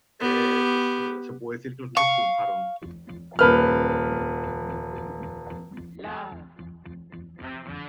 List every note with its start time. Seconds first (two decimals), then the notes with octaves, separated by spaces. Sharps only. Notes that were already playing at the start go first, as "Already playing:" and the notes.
0.20 B3 G4
1.97 F5 C#6
3.39 D#1 B4 F6